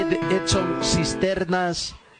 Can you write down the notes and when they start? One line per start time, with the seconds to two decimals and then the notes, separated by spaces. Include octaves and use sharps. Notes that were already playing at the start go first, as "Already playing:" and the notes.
Already playing: E4
0.22 E3
0.51 C3
0.81 A3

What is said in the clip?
Ed- Edson Cisternas,